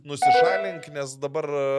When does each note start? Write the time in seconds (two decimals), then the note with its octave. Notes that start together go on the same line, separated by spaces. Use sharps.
0.22 F#5
0.34 B4
0.46 E5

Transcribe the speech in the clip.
nusišalink, nes dabar